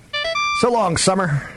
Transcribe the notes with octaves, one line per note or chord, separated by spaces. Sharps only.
D5
E5
D6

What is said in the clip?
so long, summer.